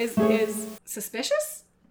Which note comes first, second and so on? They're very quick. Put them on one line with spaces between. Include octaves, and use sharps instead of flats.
A3 G#4 C#5 A4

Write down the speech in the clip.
is is suspicious.